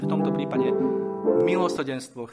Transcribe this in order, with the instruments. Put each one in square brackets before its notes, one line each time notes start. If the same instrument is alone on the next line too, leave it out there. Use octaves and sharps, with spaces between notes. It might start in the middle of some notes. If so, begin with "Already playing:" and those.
Already playing: [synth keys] D3 G3 D4 G4 [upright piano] E3
[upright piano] E3
G3
A3
G3
[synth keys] A3 D4 F4 A4 C5